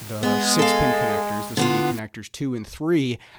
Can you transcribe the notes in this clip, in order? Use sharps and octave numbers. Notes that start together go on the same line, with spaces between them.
G#3 B3
A4 F5
D3 B3 F4